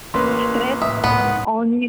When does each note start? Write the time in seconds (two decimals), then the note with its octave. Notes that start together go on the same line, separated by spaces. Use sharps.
0.14 A1 A#3 C#4 B4 C6
0.82 A2 E5 D#6
1.04 A2 B3
1.19 G#2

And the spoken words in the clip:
stress, ennui